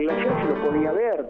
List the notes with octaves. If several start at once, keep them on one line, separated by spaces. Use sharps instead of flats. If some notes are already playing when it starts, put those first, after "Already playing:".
G3 A#3
F1 F2 D#3 A3
G3
A3
F1 F2 D#3